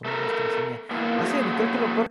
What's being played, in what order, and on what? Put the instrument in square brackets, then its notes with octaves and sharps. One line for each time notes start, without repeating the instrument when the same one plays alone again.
[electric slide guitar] A3 A4 A#4
A#3 B3 D4 E4 F4 A#4
F#3 A3 A#3 F#4 G#4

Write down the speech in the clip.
o menos te enseña a hacer. Y creo que lo peor